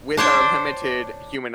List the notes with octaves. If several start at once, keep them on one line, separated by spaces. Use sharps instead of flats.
D4 C5 C#5 G5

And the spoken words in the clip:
with our limited human